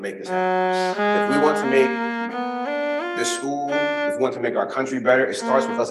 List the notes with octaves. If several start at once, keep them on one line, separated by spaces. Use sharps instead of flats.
F#3
G#3
G#3
A#3
B3
D4
F4
D4
A#3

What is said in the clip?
make this happen. If we want to make this school, if we want to make our country better, it starts with us